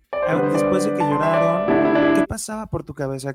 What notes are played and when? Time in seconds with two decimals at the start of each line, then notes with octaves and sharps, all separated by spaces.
0.13 D5
0.22 C5
0.32 D3 G3 B3 B4
0.43 C5
0.55 D5
1.00 A5
1.12 C6
1.23 E5
1.33 D5
1.68 D3 A3 D4 E4
1.85 E4
1.95 D4
2.02 E4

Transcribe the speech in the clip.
después de que lloraron, ¿qué pasaba por tu cabeza?